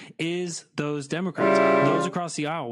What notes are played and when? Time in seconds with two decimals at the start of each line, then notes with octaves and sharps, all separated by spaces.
1.39 C#3 G3 E4 F4 G4 E5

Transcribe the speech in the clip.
is those Democrats, those across the aisle.